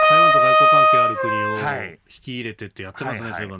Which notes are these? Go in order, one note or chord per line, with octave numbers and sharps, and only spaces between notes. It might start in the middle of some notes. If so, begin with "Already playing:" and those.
Already playing: D#5
D#5
C5